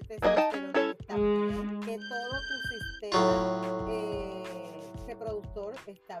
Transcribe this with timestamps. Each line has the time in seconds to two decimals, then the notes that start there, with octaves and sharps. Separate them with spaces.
0.22 F#3 A#3 D4 G#4 D#5
0.36 D#4 D#5 G5 A5
0.54 C#4
0.74 C#4 E4 A4 C#5
1.10 G#3
2.02 G6
3.12 A2 F#3 F4